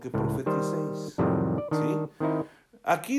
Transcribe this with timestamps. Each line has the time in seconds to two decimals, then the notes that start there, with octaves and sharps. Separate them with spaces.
0.14 C#2 A2
0.46 D#3 G3 C5
1.18 F2 A2 C3 D#3 F#3 G3
1.58 D5
1.71 D#3 D4
2.20 D#3 C4 D#4 E4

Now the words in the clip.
que profeticéis, ¿sí? Aquí